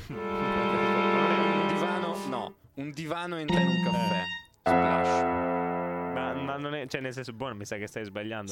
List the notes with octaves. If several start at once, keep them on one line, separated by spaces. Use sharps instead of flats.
G3 G#3 F4 A4
F3 G3 A#5
F2 E5 F#5